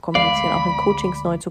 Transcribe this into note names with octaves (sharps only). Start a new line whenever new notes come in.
D2 G#3 B3 D5 F5 B5